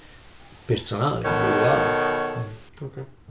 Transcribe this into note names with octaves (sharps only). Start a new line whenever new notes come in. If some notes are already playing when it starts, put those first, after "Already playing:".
B2 D#3 A4 C#5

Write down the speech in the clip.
personale, okay. individuale. Mm. Okay.